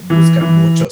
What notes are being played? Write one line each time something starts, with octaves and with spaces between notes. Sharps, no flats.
E3
E3